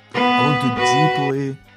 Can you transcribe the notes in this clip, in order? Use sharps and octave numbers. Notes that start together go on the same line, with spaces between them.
B3 B4
F#4 B4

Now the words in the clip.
I want to deeply